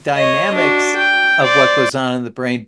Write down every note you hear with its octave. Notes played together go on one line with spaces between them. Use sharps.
C#5 D#5
D4 F#4
G5
C5 D5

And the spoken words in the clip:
dynamics of what goes on in the brain.